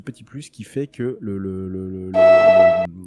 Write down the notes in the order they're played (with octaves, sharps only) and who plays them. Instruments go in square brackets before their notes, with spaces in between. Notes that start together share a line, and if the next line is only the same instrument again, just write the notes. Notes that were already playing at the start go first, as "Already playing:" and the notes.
[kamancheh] E5